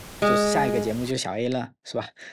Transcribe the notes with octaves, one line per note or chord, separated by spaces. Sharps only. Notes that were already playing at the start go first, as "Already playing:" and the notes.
G#3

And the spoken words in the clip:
就是下一个节目就小 A 了，是吧？